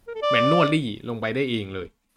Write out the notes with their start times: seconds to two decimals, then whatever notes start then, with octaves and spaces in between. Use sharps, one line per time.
0.08 A#4
0.15 A4
0.22 D5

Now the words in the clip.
manually ลงไปได้เองเลย